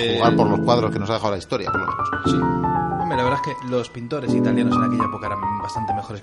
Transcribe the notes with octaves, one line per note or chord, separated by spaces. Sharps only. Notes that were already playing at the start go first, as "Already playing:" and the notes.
F#2 C#3 E3 A3 F#6
E6
F6
C#6
D6
F#6
D2 C3 F3 E6
A#5
A5
G#5
G5
G#5
A#5
B5
B2 G#3 B3 D4
D#6
D6
C#6
C6
A#5
A#5
A5
G5